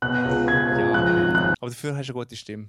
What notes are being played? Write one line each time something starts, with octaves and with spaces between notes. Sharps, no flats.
B2 F#6
C#2
C#2 G#6
C#2
F3 F#6
G#1
F#6